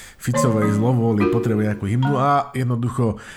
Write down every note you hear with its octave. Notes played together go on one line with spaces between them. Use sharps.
D#3 A#3 C#5 C6
F3 C#4
D4 F4 F#4 A#4
G#3 A#5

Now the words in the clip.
Ficovej zlovoli potrebuje nejakú hymnu a jednoducho